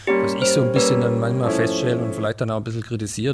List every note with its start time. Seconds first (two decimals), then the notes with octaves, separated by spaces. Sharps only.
0.07 G3 A#3 C#4 G4
0.42 C5
0.75 G3 A#3 C#4 B4
1.45 F3 A3 C#4 E4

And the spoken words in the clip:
was ich so ein bisschen dann manchmal feststelle und vielleicht dann auch ein bisschen kritisiere.